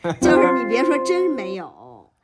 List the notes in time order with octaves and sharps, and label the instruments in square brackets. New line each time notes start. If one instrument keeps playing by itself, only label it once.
[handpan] C4 F4